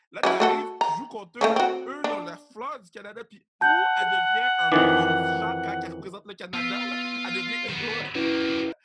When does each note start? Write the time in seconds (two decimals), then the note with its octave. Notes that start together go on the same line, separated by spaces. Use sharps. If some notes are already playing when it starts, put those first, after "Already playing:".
0.23 F#3 C#4 E4
0.40 A3 F#4 A4
0.81 A#5
1.41 A3 A#3 C#4
1.56 C4 F#4
2.04 D4
3.61 F#5 A5 G6
4.72 F2 D#3 E3 D#4 D6
6.53 B3 F4 F5 E6 B6
7.69 D#3 B3
8.15 F#3 A#3 C#4 E4 B4